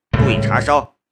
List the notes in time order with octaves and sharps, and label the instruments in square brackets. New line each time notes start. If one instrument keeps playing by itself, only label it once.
[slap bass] C#2 A2 G3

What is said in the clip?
注意查收。